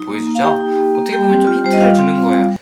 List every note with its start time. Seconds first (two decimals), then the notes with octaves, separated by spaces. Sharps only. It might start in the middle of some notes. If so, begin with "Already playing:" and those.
Already playing: D#4
0.10 A#3
0.27 A#3
0.35 F5
0.43 D#4 G4 G5
0.61 D#4
0.78 A#3
0.95 A#3
1.12 G3 G4 G5
1.29 C4
1.47 F4
1.64 G3 C5
1.73 D#5
1.80 G3 F4 F5
1.98 C4
2.16 F4
2.33 G3